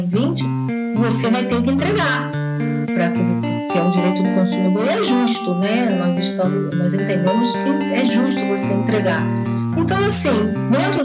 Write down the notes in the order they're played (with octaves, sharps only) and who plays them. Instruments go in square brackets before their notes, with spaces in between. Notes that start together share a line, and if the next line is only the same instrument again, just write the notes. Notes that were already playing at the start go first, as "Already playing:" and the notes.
[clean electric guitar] C2
C3
A#3
C3
G3
F2
D3
D4
D3
A#3
A#3
A#2
D4
G4
D4
A#3
D4
G3
G4
G4
G3
C4
G3
D3
D3
G3
A#4
G3
D4
G3
C4
A#2
G3
A#2
A#2
F2
F2
G3
C3
D4